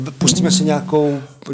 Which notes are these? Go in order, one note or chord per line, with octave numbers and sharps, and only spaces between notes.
F3
B3
D#3
F#3